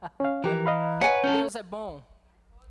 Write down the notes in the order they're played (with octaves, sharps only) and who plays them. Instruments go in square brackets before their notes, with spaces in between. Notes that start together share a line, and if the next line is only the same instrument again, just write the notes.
[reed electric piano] C#4 F5
[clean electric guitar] E3 [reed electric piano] F3 G4 A#4 [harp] A#5
[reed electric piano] D#5 F5 B5
[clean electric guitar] B4 [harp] C#5 [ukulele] F#5 G#5
[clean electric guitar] C#4 A4 [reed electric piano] G6